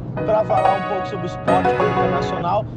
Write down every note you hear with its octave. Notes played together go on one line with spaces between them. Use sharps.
F#2 D#3 B4 D#5
F#5
D#5
C#5 F#5
F#2 C#3 B4 D#5
F#4 B4
G#4 C#5
F#4 B4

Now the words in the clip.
para falar um pouco sobre o Esporte Clube Internacional,